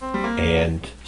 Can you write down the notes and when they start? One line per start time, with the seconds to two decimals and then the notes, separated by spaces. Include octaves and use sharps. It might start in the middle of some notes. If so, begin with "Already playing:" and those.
Already playing: C4
0.14 G3
0.24 A#3